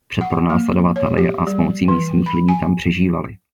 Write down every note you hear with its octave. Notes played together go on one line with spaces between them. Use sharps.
F#5
A#3
C#5
G4
G3
E3
B5
G#5